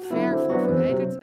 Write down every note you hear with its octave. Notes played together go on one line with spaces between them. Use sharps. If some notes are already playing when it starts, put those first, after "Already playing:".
Already playing: F#4
D3 F#3 B3 E4
D3 C4
F#3 B3 D4 F#4
B3
E2 C4
C3 F#3